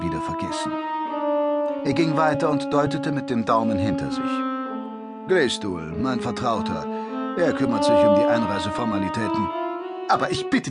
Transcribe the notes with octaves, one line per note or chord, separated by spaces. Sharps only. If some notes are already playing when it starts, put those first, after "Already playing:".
Already playing: E4
D#4
D4
C#4
C#4
C#4
C4
A3
G#3
A3
A3
C4
C#4
D4
D#4
D#4
E4
F4
F#4
F#4